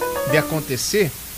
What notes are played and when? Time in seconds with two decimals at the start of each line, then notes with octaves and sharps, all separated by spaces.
0.01 B4
0.16 C#5
0.29 D4 D5